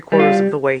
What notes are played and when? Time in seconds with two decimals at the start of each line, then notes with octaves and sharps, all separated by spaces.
0.12 G3
0.19 F4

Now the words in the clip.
quarters of the way